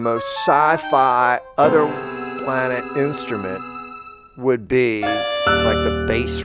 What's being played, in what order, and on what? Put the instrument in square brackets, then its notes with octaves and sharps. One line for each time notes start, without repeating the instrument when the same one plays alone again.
[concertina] E6
C#5
A5
D#4
G5
C5
[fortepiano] B1 A4 C5 [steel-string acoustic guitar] C3 G5 [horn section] B3 G#4 [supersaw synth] E6
[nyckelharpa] D5 [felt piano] F5 G#6
[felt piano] D#1 E6 F#6